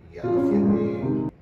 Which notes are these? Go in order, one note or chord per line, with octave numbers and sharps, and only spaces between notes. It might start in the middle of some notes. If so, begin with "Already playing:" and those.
A#2 F3 F4
C#4
G#3
A#2 F3 G#3
C3 D#3